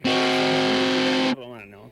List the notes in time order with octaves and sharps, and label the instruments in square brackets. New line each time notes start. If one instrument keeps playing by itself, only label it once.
[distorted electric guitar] C4 F#4